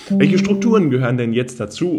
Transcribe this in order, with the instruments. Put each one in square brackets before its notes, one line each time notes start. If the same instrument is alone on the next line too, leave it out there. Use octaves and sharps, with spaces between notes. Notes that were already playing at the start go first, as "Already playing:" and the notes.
[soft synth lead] G3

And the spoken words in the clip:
Welche Strukturen gehören denn jetzt dazu?